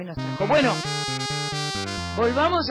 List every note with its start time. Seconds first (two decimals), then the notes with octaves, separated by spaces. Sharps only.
0.17 C3 D#4
0.40 D3
0.51 F4
0.63 D#3
0.84 D3 G#4
1.08 C3
1.19 G#4
1.30 D3
1.52 D3 G4
1.75 G2
1.86 F4
1.97 F2
2.20 D#4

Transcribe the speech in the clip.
y nos trajo. Bueno, volvamos